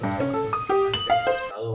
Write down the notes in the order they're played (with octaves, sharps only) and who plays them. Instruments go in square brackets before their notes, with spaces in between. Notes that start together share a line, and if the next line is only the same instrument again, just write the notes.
[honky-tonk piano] G2
C#4
A4
D#6
G4
F#7
F5
C5